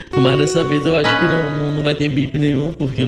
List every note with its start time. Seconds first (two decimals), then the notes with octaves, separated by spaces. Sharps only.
0.13 F#4
1.04 C#4 B4 D#5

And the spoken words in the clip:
Mas dessa vez eu acho que não, não, não vai ter bip nenhum, porque eu